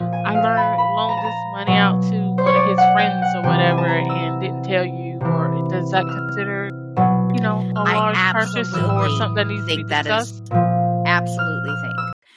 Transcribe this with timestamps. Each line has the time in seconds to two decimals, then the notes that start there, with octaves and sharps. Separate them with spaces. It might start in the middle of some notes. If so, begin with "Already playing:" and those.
Already playing: A#2 F3
0.13 G#5
0.35 F5
0.57 B5
0.78 B5
1.09 A#5
1.17 A5
1.25 A#5
1.67 B2 F#3
2.38 C5
2.46 C#5
2.56 D5
2.78 F#5
2.99 G5
3.22 F#5
3.43 C3 E3 G5
3.66 G#5
3.78 A5
3.88 A#5
4.09 E6
5.21 C3 E3
5.97 E6
6.09 F6
6.96 B2 F#3
7.76 F6
7.85 E6
8.15 F6
8.45 F6
8.73 A2 E3 E6
8.89 E6
8.96 D#6
9.39 F6
10.51 A#2 F3
11.39 F6
11.68 F6
11.98 E6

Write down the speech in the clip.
I learned loaned this money out to one of his friends or whatever, and didn't tell you," or does that consider you know, a large purchase or something that needs to be think that discussed? is absolutely think.